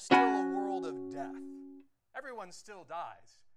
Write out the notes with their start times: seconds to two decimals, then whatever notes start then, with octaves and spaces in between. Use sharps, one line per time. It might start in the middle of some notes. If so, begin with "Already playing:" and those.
0.11 C#4 F#4 F#5 G#5 B5